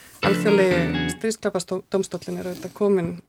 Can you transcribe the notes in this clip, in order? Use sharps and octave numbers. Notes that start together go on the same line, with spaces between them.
C#3 F3 A3 D4 A4 B4
G#4 A#4
E2 C#3 F#3 B3 D4 G4 A4
F#4 G#4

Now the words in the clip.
Alþjóðlegi stríðsklæpastómstólin er auðvitað komin